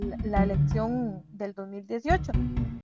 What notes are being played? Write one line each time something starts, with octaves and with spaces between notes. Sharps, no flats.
A#3
A3
F#3
D3
D#3
D#3
B2
A#2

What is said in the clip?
la elección del 2018.